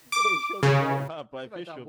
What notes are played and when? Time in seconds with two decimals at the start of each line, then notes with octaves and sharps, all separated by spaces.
0.12 D6
0.63 C#3